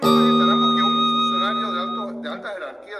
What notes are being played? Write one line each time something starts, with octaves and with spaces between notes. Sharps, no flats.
D#2 A5 D6 D#6